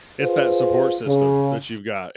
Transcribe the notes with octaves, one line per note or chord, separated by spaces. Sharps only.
F4 G#4 B4 C5
C#3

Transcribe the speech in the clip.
it's that support system that you've got.